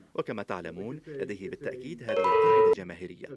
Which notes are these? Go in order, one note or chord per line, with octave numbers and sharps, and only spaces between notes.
C#5
A#4
B5
A4